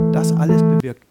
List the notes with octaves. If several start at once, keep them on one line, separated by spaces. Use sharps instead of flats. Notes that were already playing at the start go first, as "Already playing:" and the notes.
Already playing: E3 A3
A3